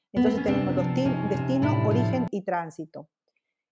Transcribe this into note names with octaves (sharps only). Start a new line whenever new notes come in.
B3
C4
C#4
C3 C4 D4
F3
C3 C#4 D#4
C3
A2 D4 E4
F3